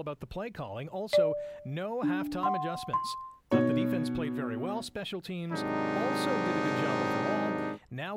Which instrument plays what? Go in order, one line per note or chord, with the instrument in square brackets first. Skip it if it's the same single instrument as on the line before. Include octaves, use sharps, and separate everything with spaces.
[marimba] D5
[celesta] D4
F#5 C6
C6
[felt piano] B2 D#4 C#5
[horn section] G#2 C3 D#3 F#3 D4 D#4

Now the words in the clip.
about the play calling. Also, no halftime adjustments. Thought the defense played very well. Special teams also did a good job overall. Now